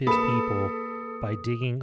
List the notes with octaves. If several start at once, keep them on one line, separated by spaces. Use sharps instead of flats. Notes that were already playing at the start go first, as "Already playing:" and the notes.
A#3 G#4 A4 B4 B5 D#6 E7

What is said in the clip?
his people by digging